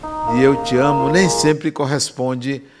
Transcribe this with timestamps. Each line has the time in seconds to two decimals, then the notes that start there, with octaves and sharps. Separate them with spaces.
0.03 D#4
0.27 A#3
0.51 A#4
0.74 A#3
0.99 F4
1.23 G#3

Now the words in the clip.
de eu te amo nem sempre corresponde